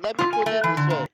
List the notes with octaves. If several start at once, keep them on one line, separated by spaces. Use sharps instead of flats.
F4
G#5
A3
E3
D3
A#2